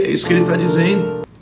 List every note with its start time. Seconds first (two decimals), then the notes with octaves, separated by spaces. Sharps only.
0.23 C3 F3 A3 D4 F4 G4
0.63 A#4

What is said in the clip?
É isso que ele está dizendo.